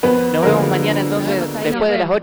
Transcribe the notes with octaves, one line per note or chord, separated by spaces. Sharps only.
F2 B3 B4
D3 F3 G#3 A#3 A#4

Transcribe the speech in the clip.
Nos vemos mañana entonces, vemos después de las vemos.